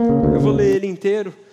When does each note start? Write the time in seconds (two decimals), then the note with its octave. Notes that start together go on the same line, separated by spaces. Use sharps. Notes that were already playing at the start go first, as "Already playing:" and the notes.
Already playing: A#3
0.09 C#3
0.23 D2
0.40 C#3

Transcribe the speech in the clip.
Eu vou ler ele inteiro,